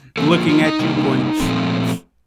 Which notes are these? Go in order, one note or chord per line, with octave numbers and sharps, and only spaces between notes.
D3 F3 A#3 A4
F4
F4
D#4
C3 G3 A#3
A#2 F3 A3 C4